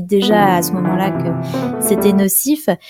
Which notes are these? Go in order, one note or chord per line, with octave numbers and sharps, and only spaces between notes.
B3
F3
D3
F3
D3
E3
F3
E3
C3
C3
C4
B3
A3
A3
G3